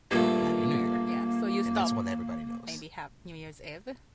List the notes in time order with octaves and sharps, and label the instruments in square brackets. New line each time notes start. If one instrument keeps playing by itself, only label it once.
[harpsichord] G2 A#2 A3 [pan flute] A#3